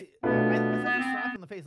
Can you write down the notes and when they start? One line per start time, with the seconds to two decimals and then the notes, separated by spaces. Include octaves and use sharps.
0.23 B2 A3 B3 D4 F4 B4
0.84 B3
0.99 C4
1.15 B3